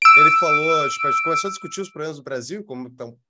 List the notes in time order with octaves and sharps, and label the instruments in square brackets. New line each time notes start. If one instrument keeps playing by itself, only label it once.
[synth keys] E6 D7